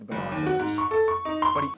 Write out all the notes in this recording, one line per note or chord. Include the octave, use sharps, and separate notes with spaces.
F#1
D#2
F#4
G#2
C#6
A4
C#6
D#4
C6
C#6